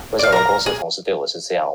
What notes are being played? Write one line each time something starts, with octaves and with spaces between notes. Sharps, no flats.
D5 F5
A#4 A#5
G#4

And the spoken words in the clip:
为什么我们公司同事对我是这样？